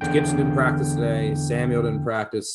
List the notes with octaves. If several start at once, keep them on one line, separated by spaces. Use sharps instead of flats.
E2 D3 G5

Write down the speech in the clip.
Gibson didn't practice today. Samuel didn't practice.